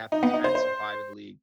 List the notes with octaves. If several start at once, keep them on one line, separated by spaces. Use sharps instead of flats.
D#4
B3
D#4
C5
C5